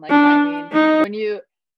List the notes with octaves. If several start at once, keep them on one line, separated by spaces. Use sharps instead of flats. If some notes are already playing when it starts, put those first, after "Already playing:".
D4
D#4